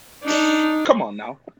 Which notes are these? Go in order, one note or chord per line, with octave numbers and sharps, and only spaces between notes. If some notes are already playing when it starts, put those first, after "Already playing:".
D4 D#4